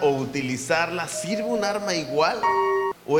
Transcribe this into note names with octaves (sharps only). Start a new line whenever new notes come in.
D#5
G4 A#5 C#6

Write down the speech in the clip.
o utilizarla? ¿Sirve un arma igual? ¿O